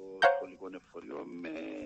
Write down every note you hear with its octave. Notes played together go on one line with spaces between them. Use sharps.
C5 C#5 F5 F#5 A#5 G6